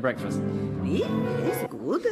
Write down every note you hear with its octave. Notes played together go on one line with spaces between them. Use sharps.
D2 G#2 D3 G3 C4
F#2
A#2 D#3 F#3 A3 C4 B4
C#3 F#4 A#4 B4
G#4 C5 F#5 G#5 B5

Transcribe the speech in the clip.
breakfast? oui? Yes, good.